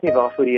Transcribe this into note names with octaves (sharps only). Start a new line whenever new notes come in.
D#5